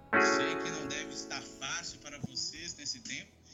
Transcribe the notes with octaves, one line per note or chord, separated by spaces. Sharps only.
A3 C#4 E4 F#4 G#4